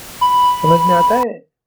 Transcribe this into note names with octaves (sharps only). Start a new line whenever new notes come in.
B5